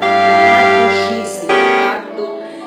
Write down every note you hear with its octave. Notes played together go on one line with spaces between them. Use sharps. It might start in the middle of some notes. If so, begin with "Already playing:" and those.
G2 G4 F5
A3 B3 C#4 G4 G#4 A#4